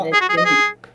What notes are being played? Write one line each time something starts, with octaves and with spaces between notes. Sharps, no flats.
G#4
F#4
G#4
D#5
G#4